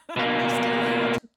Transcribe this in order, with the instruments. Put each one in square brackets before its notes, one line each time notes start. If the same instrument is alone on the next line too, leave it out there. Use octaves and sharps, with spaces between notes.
[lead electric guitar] B2 A#3